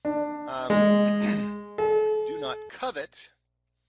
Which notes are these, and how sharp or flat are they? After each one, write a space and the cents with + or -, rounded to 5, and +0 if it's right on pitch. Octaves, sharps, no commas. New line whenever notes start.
D4 +15
G#3 -10
A4 -40